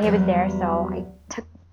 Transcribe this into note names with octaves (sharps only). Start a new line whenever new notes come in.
E2 F#3 G3